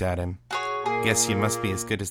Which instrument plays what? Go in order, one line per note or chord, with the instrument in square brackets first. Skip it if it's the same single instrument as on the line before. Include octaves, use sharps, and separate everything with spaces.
[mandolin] F#4 G#4 C#5
[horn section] A#2 A#3 [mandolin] G#4